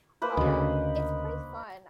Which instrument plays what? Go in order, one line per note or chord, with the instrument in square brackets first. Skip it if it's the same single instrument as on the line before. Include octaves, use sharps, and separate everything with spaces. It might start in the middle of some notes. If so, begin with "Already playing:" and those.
[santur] A#3 B4 C5
[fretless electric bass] D2 C#3 [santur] D#5